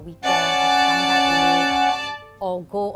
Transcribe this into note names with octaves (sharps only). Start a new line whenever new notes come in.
C#4 D5 F#5 A5